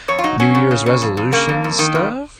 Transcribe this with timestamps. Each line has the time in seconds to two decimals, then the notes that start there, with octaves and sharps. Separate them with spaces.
0.08 F2 C#5
0.19 F4
0.24 F#3 D#4
0.39 F#3 C#4
0.55 C#3
0.71 C#3
0.86 C#3
1.02 F2
1.17 F2
1.32 C#3 A#3
1.49 F2
1.64 F2
1.79 D#3
1.95 F2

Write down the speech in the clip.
New Year's resolutions stuff.